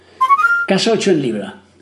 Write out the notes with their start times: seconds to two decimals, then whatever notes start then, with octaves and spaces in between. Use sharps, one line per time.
0.20 C6
0.28 C#6
0.36 D#6
0.43 F6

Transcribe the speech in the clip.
Casa 8 en Libra.